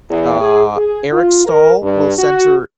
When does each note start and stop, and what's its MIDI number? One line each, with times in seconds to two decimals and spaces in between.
0.10 0.36 40
0.40 0.62 68
0.76 1.03 68
1.13 1.45 65
1.46 1.73 70
1.83 2.13 43
2.19 2.55 66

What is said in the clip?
Uh, Eric Staal will center